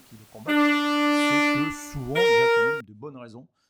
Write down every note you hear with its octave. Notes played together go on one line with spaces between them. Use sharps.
D4
A#4